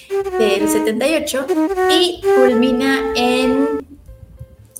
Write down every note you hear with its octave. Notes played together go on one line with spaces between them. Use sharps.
G4
G4
F#4
D#4
F#4
D#4
G4
F#4
G4
A4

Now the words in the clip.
del 78 y culmina en